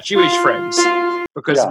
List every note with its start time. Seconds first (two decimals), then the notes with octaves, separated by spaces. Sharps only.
0.16 F4
0.78 F4